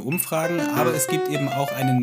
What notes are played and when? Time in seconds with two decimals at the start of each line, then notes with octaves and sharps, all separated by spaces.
0.12 E7
0.44 C5
0.58 D4
0.76 B2
0.94 C5
1.08 F#4
1.35 E5
1.52 F5
1.68 D5
1.82 F#5